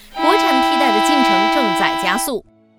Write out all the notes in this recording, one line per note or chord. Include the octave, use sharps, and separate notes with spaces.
E4 G5